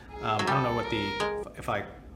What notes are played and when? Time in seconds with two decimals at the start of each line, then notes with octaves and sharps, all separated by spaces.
0.11 G#4
0.39 F#3
0.47 G3 A4
0.84 A#4
1.20 G#3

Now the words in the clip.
Um, I don't know what the if I